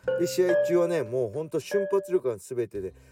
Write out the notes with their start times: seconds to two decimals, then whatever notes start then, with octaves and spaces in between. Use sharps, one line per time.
0.08 C5
0.49 D5
1.71 D5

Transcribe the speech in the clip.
で試合中はねもうほんと瞬発力が全てで